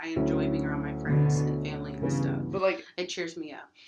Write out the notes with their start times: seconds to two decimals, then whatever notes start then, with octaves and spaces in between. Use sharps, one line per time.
0.16 D2 D3 F#3 C#4 E4
1.10 B2 D3
2.02 G2 C#3 E3 B3